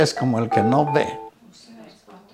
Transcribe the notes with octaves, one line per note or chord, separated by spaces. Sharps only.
F5
E4 A4 C5 G5
A5